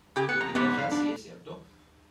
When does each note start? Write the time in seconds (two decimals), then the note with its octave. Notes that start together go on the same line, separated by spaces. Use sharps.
0.16 C#3 G4 G#4
0.29 B3 C#7
0.41 F2 A#5
0.55 F2 G#2 G3 B3
0.78 F5
0.92 D4